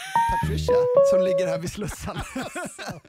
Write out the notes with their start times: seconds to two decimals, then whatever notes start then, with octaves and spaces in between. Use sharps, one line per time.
0.15 A#5
0.43 D#2
0.69 B4
0.97 C#5